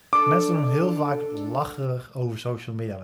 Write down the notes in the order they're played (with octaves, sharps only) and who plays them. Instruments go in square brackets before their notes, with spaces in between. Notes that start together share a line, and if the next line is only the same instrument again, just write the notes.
[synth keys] D4 A4 [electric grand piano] D6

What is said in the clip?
Mensen doen heel vaak lacherig over social media.